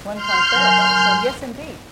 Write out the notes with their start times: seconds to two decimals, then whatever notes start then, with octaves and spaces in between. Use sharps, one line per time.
0.14 C6 F6 G6
0.55 F#3 A#4 G#5